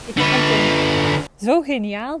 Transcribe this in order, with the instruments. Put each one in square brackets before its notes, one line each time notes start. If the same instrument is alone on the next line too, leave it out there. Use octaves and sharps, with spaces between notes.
[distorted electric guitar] D3 B4